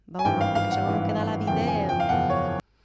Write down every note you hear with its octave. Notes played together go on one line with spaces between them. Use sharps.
G#5
G#1 G2 E3 G5
F5
F5
F#5
G#1 G2 E3
F#1 E2 C#3 F3 G5
G#5
G5
F5
F#1 E2 C#3 F3 F#5
C#5